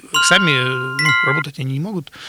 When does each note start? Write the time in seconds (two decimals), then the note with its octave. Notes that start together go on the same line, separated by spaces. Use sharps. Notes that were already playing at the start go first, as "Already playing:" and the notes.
0.14 C6 F6 F7
0.99 B6
1.05 C6 F6 C7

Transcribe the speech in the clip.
сами ну, работать они не могут.